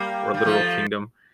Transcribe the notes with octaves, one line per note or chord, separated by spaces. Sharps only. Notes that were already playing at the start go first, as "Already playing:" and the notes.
Already playing: G3 A#3
G3
F3 A3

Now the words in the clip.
or a literal kingdom.